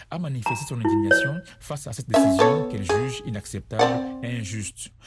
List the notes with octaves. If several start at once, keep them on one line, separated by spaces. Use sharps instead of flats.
A#5
E4
C#5
C#4 E5
B3 A4 C#5
G#4
C4 D5 F#5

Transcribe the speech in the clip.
a manifesté son indignation face à cette décision qu'elle juge inacceptable et injuste.